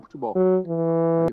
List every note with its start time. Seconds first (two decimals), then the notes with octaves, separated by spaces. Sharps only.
0.35 F#3
0.67 E3